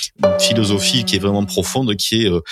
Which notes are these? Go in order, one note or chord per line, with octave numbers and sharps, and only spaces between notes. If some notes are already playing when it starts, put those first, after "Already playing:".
F#3 D5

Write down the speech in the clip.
une philosophie qui est vraiment profonde, qui est